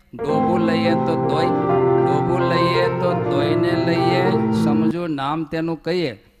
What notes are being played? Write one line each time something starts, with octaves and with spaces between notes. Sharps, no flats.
A#3
A2 E3 C4
C4
A2 E3 C4
C3 E3 C4
C3 E3
A#3
C4
C3 F3 D4
G4
C3 F3 F4
C3 F3 G4
C3 F3
C5
C3 F3 C5
A#4
C3 F3 A4
A#2 F3 F4
D4
A#2 F3 E4
C3 F3 E4
C3 F3 G4
A4
A2 E3 A#4
A2 E3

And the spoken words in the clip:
ડોબું લઈએ તો દોઈ, ડોબું લઈએ તો દોઈને લઈએ, સમજુ નામ તેનું કહીએ,